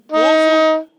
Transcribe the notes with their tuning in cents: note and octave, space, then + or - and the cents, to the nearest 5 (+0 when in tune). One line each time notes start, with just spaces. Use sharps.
D#4 +25